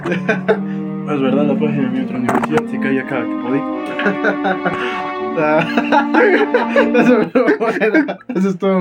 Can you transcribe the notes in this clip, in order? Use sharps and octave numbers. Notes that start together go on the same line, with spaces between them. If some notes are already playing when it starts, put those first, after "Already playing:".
Already playing: D3 F#3
D#3 G3
F#3 A3
G3 A#3
A3 C4
C4 D#4
C4 D#4
D4 F#4
D4 F#4
A#3 D4
A#3 D4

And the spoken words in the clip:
Es verdad, la página de mi otra universidad se caía cada que podía. Ah, eso, bueno, eso es todo.